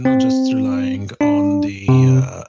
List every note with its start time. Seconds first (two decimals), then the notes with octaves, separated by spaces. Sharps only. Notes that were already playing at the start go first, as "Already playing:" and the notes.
0.05 C4
1.21 D4
1.88 C3